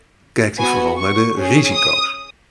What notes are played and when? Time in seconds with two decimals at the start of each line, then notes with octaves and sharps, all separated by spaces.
0.58 B3 F#4 G#5
0.97 C#6
1.36 C#4 G#4
1.75 D#6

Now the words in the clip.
kijkt hij vooral naar de risico's.